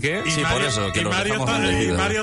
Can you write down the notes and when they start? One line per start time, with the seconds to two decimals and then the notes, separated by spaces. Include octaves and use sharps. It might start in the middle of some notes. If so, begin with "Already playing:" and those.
0.11 E5 C#6 A#6
1.41 G3 C#4 A4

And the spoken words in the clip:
que... Y Sí, por eso, que y los Mario dejamos está, y bendecidos. Mario